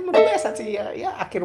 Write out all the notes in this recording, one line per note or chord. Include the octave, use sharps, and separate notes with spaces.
A4 A#4 D#5 E5 A5